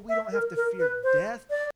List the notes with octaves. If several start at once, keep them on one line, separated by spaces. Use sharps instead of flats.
E5
A#4
A#4
B4
C5
D5